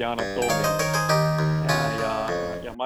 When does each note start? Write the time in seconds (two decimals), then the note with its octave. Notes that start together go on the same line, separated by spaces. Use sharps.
0.19 G2
0.42 G5
0.49 D#3 C#5 F5
0.64 C5 D#5
0.79 D#3 A#4 C#5
0.94 G#4 C5
1.09 D#2 D#4 G4
1.39 D#2
1.69 C#3 C#4 F4
1.98 C#3
2.28 F2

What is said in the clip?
Yana Toom ja ja, ja, ja,